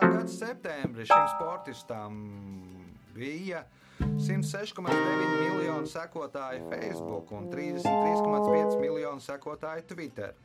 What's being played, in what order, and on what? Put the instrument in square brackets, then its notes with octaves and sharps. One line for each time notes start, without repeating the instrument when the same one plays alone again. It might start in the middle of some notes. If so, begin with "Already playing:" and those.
[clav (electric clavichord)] F3 F#3 A3 C4 F#4
[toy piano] D5 G5 G#5 A#5 D#6 E6
[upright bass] D3 G#3
[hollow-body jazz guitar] C3 D#3 [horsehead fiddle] A#4
[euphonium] E2
F3
[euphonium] G#3 [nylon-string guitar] F5 A5
[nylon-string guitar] B4